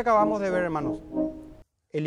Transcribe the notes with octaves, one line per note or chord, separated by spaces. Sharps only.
C3 E3 G#3 D#4
D#3 A3 D#4
A2 E3 G#3 D#4
C3 F#3 C4 D#4